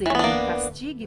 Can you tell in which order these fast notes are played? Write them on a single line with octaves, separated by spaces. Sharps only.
E3 C#4 B3 D4 A#3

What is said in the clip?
ele o castigue